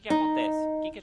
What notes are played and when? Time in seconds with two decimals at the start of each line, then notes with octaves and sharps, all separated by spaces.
0.10 D#4